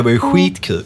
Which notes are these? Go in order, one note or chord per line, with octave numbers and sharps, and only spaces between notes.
C#4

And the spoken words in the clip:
var ju skitkul